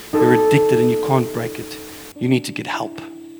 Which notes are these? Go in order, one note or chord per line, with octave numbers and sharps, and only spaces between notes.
D#4 A4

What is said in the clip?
you're addicted, and you can't break it. You need to get help.